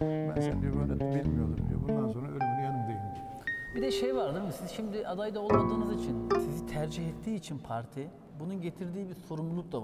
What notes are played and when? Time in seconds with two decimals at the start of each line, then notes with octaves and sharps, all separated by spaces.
0.01 D#3
0.36 D3
0.52 F#1
0.73 C#2
1.00 C#3
1.25 D#2
1.57 E1
1.89 A3
2.41 G5
3.47 A#6
3.74 G4
5.50 A#1 G#2 C3 B5 C#6
6.31 F4 G4